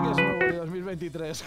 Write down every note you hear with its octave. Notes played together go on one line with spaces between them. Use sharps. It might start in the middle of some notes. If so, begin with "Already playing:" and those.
Already playing: C#3 F3
B4
F#4